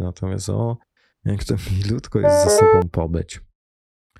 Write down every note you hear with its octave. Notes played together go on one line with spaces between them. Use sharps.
D4
G#3
A4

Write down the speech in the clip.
natomiast o, jak to milutko jest ze sobą pobyć.